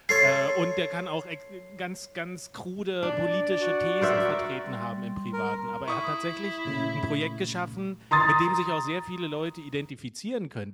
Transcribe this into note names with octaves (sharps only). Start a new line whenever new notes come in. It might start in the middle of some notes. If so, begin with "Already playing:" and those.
F4 A4 C#5 C7
D4 D5
F#4
A#4 C5 E5
G3 C6
A#4
E4 C#6 D#6
A#2 C#3 A3
A#5 C6 D#6 A6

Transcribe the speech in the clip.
Äh, und der kann auch ganz, ganz krude politische Thesen vertreten haben im Privaten. Aber er hat tatsächlich ein Projekt geschaffen, mit dem sich auch sehr viele Leute identifizieren können.